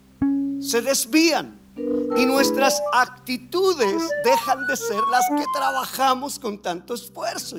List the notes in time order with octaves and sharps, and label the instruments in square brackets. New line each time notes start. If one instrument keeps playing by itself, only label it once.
[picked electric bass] C#4
[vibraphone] B3 D4 A#4 B4
E4 A#4 B4 G5 A5 E6
A3 D4 E4 G#4 B4 B5
D5 G#5
D6
[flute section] B5
E4
D5
A#5
D6
F#6
A#4
C#6
F#5
D4
C6
F#6